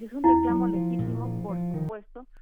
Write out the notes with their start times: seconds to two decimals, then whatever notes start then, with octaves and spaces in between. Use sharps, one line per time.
0.24 E2 E4
0.49 F#3
0.74 F3
0.99 A#2
1.24 F3
1.49 F3
1.74 D#3